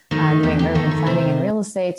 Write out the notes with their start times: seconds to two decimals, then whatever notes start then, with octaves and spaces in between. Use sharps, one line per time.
0.11 D#3 A3 D#4
0.43 E2 G4
0.59 G4
0.75 D#3 A3 D#4 A4
0.91 B4
1.07 C3 C5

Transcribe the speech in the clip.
uh, doing urban planning and real estate.